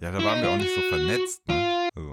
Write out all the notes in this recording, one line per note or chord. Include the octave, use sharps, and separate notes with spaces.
E4
D#4
F4
F#4
F4